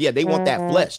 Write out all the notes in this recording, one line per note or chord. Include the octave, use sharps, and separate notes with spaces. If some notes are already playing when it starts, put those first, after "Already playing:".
F#3
F3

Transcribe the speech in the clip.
Yeah, they want that flesh.